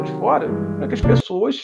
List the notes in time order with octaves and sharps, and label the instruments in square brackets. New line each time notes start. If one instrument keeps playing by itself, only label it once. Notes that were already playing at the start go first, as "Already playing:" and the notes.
Already playing: [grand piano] C3 D#3 F#3
G2 E3 G#3
[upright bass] C3 [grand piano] F3 A#3 D4